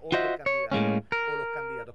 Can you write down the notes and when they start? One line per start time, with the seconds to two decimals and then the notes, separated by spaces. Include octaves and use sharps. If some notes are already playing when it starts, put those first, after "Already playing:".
0.12 F4 F#4 C5 D#5 E5
0.46 C#5
0.72 A2 G#3 A#3 C#4
1.12 A#4